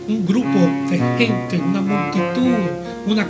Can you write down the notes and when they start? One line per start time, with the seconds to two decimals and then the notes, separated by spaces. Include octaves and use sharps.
0.41 C#3
0.99 B2
1.28 B2
1.58 C#3
1.87 D3
2.16 F3
2.44 F3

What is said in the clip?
un grupo de gente, una multitud, una